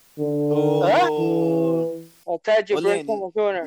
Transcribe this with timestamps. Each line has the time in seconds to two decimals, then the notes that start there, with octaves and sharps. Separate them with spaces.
0.19 D3
1.18 E3